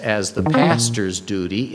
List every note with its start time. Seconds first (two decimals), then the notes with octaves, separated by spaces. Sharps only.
0.38 F#2
0.46 D#3
0.54 C4
0.62 F3
0.70 A#2